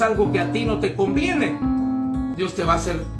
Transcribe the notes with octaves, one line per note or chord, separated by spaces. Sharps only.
B2 D4
C#4
D4
C4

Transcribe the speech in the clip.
algo que a ti no te conviene, Dios te va a hacer